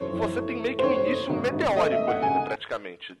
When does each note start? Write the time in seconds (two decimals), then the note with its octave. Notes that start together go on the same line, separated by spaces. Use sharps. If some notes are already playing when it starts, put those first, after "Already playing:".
Already playing: F#2 E3 C4 A4 C5 C#5
0.13 E3
0.36 A3
0.59 A3
0.79 C5
0.83 D#3 C#5
1.06 D#4
1.30 G#1
1.53 G#1
1.76 A3 D#5
1.91 E5
1.99 A3
2.08 F#5
2.22 C#3 G#5